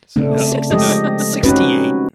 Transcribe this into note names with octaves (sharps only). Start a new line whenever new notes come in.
C#3 A3 C4 D4
F3 G#3 G4 D#5
C4 C#4 D#4 F#4 G4 B4